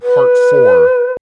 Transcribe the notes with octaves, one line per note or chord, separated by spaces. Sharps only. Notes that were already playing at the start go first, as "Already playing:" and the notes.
B4